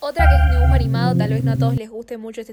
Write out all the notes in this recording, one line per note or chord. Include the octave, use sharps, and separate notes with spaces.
D2 F5 G5
D2
D2
C3
C3
F3
C3
C3
C3
C3